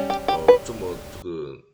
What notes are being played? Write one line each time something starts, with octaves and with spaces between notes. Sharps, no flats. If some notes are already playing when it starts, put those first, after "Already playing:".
Already playing: G3 C#4
G4
G4
B4